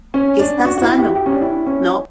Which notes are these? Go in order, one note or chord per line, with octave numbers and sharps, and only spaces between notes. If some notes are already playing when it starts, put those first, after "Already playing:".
C#4
D4
F#4
F#4
E4
G4
G4
C#4
D4
E4
C#4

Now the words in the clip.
que está sano, ¿no?